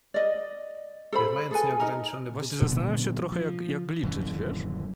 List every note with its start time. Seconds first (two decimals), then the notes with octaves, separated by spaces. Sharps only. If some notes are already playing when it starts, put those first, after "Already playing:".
0.14 D5 D#5
1.12 A4 C5 B5
1.51 G#4 A4 B4 G#5
1.80 D#4 A#4
2.61 A#2 D3 F#3 B3
3.32 F3
4.03 D#1 F#2 D3 E3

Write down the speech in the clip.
Mając nieograniczony Właśnie budżet... zastanawiam się trochę, jak, jak liczyć, wiesz?